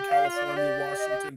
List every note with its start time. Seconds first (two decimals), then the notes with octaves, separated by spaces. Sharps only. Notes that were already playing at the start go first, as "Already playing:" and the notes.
Already playing: G4
0.10 F5
0.25 F4
0.35 D5
0.46 D5
0.56 G4 D5
0.88 D5
0.98 D#5
1.09 D#5